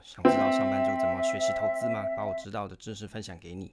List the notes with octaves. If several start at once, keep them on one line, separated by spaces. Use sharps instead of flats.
C4 E5